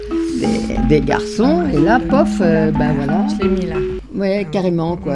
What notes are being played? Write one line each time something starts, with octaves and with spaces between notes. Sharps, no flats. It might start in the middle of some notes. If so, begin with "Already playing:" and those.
Already playing: G#4
E4
A3
A3
G#4
F#3
E4
G#3
G#3
B3
G#3
F#4
F#4